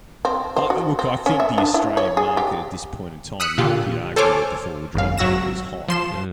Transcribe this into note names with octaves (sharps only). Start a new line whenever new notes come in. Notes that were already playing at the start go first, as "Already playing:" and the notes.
C4
C5
F#4
C4
C#4
E5
D4
E4
C#5
G#4
G4
D#6 E6 F#6 B6 C#7 D#7
A#2 D3 F4 G4
A4 C5 C#5 G#5 D6 F6
G#1 F#2 F5
G#1 F#3 F#4 E6 A#6 E7
F3 C6 E7